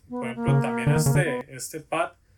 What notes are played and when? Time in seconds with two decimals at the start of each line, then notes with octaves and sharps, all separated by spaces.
0.10 B3
0.23 A#3
0.35 A#3
0.48 C#3
0.87 D3
0.96 D#3
1.06 C#3
1.15 D3
1.24 B3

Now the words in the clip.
Por ejemplo, también este, este pad,